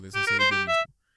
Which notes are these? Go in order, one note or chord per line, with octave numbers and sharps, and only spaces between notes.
G4
A#4
C5
G4
E5